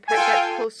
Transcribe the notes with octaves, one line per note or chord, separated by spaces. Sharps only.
F4 A4 G5 G#5